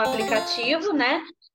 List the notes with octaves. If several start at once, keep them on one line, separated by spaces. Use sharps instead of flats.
C4
A3
G4
C#4
F4